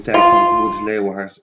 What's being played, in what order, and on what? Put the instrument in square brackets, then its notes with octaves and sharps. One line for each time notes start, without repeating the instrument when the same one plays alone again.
[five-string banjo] F4